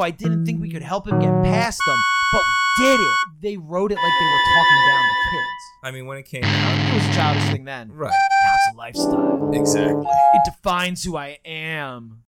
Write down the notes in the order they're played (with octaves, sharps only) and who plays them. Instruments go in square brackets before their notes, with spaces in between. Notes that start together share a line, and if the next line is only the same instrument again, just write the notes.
[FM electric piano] E3
[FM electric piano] A#2 D#3 [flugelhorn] F#3
[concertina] C#6 F#6
[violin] B5 A6
[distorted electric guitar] G#2 D3
[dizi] G5
G5
[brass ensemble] C#3 E3 G3 B3 C#4 D4
G#2 D3
F5 G#5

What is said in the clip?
I didn't think we could help him get past them, but we did it. They wrote it like they were talking down to kids. I mean, when it came out, It was a childish thing then. right? Now it's a lifestyle. Exactly. It defines who I am.